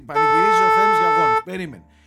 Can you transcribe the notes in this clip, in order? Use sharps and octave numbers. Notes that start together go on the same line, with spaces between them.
A4